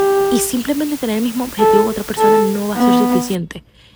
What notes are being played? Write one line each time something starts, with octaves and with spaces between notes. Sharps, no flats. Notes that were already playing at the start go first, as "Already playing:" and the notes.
Already playing: G4
A4
A4
B3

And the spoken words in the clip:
y simplemente tener el mismo objetivo que otra persona no va a ser suficiente.